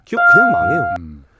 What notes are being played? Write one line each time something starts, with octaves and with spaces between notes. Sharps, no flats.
F5